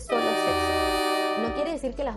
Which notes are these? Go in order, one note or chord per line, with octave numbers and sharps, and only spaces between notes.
D#4 F#4 G4 D5 D#5